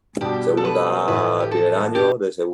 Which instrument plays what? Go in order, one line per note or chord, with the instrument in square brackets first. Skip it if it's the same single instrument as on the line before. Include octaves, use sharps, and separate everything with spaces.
[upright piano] B2 G3 D4 [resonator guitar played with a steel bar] G4
[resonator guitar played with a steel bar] A4
B4
[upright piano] A2 E3 A3 [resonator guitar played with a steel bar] B4
[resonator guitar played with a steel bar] G4
A4
[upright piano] D4 [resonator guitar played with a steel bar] G4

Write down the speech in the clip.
segunda, primer año, de